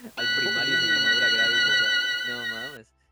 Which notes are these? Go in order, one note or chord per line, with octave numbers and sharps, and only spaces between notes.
F#6 B6